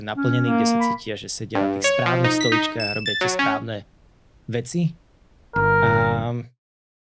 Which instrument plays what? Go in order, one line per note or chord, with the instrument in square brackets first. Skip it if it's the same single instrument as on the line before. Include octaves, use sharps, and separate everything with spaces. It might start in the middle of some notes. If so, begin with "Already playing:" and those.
[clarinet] C#4
[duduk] A#3
[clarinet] B5
[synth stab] G2
C#5
F3
D#4
B6
D#4
E7
A6
F#3
C#4
[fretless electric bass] G1 [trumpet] A#4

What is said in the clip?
naplnení, kde sa cítia, že sedia na tých správnych stoličkách robia tie správne veci. A